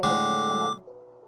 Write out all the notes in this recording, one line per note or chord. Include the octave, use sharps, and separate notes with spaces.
A2 D3 G#3 D6